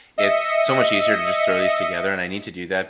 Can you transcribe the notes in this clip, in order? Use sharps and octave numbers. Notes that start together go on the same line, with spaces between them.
D#5 E5 C#7